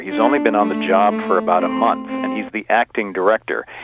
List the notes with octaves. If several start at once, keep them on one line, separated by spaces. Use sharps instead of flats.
D4
A3
A3
C4
C4